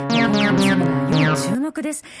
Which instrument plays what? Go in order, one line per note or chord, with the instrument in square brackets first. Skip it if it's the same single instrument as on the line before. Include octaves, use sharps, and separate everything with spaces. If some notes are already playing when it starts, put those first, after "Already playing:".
Already playing: [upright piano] C#3 C#4
[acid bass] A#3
[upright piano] C#3 C#4
[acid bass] G#3
[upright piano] C3 C4
[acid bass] G3
[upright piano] C#3 C#4
[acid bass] D#3
[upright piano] C#3 C#4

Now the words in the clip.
もう今回のセミナー、要注目です。